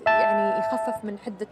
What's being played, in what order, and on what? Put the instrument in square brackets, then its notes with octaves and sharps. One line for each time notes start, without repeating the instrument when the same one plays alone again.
[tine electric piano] E5 A5